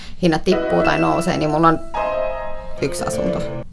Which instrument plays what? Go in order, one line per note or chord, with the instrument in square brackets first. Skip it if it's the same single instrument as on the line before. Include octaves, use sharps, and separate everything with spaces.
[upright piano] E4 F#4 B4 D#5
E4 E7
C5 D#5 E5 G#5 A#5
[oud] F3
A3
D3
E3
C3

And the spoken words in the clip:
hinnat tippuu tai nousee, niin mulla on yksi asunto.